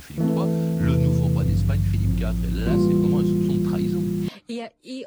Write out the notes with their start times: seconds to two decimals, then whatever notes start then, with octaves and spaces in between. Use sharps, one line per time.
0.18 E3 A3 C4
0.80 E2 C3 E3 A3
1.41 A1 G2 D3 F3 C4
2.04 A1 A2 F3 C4
2.66 A2 E3 G3 A#3 F4